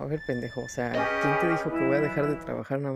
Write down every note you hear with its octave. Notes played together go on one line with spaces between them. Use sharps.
A6
C#4 G4 G#4 B4 D#5
E3 F#3 E4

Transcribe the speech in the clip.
A ver, pendejo, o sea, ¿quién te dijo que voy a dejar de trabajar nada